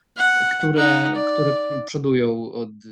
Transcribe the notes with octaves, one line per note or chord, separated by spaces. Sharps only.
F#5
D#4 F#5
D5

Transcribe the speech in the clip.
które, które przodują od,